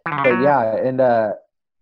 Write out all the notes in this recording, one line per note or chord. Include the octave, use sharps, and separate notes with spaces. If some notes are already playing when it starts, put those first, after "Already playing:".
E3
D3
C#3
D4
F#3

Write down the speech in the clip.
but yeah and uh